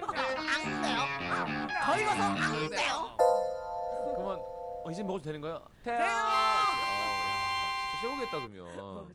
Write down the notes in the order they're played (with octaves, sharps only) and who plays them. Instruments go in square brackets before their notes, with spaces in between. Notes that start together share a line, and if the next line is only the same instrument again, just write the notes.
[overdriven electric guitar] C4
D#4
D2
C#3
F2
D2
G#5
B2
G2
D#2
D#3
[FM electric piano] B4 C5 D#5 F5 A5
[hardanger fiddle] G4 C6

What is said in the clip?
돼. 안 돼요. 더 익어서 안 돼요. 그러면 어, 이제 먹어도 되는 거야? 돼요. 이렇게. 어, 야, 진짜 쉬우겠다 그러면.